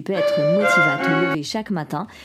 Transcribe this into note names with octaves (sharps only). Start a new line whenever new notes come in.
D5
C5 F5
C#4 F#4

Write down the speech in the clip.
peux être motivé à te lever chaque matin